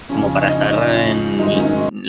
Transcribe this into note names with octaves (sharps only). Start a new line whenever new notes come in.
F2 C#3 F3 C#4
C#4
D#4
C#4 F4
G#2 D#3 F#3 D#4
C#4
D#4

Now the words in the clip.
como para estar en